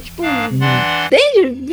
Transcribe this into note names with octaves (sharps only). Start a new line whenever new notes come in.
G#2 D4 F5
E3 D4 D5 F#5 C6